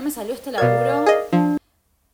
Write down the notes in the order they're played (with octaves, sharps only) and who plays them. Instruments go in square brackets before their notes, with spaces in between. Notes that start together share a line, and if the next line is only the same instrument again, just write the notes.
[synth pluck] B2 G#6 [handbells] A#4 D5 F5
[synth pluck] G#4 D#5
[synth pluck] F3 [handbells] D4